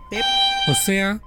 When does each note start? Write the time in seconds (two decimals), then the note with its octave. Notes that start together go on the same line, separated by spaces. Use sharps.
0.15 G5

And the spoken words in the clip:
Sí. O sea,